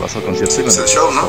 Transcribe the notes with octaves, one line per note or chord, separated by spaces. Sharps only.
A2 F#3 A3 F#4 A4
G#4 C5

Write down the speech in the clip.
vas al concierto y la pues el show, está ¿no?